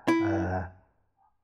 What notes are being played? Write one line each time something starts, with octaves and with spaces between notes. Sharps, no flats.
E4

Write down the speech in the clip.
呃